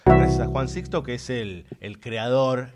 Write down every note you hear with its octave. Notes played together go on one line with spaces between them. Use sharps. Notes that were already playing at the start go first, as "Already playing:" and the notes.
C2 E3 F#4 E5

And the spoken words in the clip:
Gracias a Juan Sixto, que es el, el creador